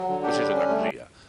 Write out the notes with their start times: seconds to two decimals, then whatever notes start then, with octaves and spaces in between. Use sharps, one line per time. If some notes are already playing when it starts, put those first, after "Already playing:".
Already playing: F#3
0.08 D3
0.23 D4 G4
0.39 G3
0.53 C#4
0.69 A3